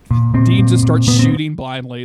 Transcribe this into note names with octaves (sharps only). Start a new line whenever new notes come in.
A#2
A#2 C4
A#2
A#2
A#2 B3
C4